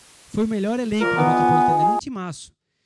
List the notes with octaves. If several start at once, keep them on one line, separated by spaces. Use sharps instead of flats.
F3 A#4 D5 D6
G#3 B3
D#4 D#6
G#4